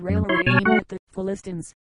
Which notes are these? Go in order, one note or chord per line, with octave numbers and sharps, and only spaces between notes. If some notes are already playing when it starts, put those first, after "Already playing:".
F#2
E4 C#5 C6
B2 C#5 G#5 A5 F6
A3 F#4 F#5